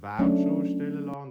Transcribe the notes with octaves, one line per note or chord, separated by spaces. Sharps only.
F#3 A3 C#4 D4